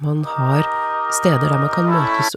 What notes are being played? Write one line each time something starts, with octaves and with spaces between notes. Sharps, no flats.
D#4 G4 A#4 D#5
A3 C#4 E4 A4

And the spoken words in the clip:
man har steder der man kan møtes